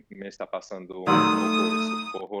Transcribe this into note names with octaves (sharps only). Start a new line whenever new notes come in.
D#3 F#3 G3 A3 D5 C6 D#6 E6